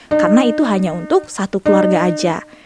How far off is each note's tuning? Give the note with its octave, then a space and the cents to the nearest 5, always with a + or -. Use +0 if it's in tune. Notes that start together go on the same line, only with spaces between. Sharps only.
D#4 -40
D#4 -40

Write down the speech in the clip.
Karena itu hanya untuk satu keluarga aja.